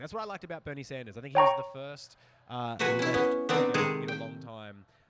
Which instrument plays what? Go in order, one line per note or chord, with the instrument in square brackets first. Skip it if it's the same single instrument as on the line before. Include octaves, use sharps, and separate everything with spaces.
[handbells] C#5 G5 A#5 C#6
[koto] C3 F3 F#4 B4 F#5 G#5
C#4 E4
B3 C#4
B3 C4 D4 D#4
C3 D#3 G#3 G#4 A4
G5